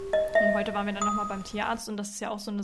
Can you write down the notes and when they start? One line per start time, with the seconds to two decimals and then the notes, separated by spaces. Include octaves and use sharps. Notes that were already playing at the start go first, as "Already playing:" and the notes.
Already playing: G4
0.13 D#5
0.35 E5
1.02 D#6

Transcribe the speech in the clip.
Und heute waren wir dann nochmal beim Tierarzt und das ist ja auch so eine